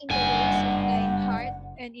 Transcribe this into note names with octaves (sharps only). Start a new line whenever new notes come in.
F#1 G2 F#5 G#5